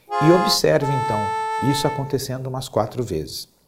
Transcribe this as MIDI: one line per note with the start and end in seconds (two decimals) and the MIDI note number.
0.10 0.54 65
0.10 0.54 68
0.10 0.54 72
0.81 2.19 69